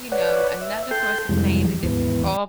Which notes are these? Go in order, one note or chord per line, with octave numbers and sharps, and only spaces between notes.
B4 C#5 D5 F#5
E5
A4 G5 C6 G6
F2 C3 E3 G3 G#3
D#2 G#2 E3 B3